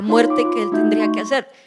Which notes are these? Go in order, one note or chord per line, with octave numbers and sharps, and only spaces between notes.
D#4 F4 C#5 F5 C6
G5 D6
F4
A3 D#4 F#4 E5 G6
C6 C#6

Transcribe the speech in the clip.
muerte que él tendría que hacer.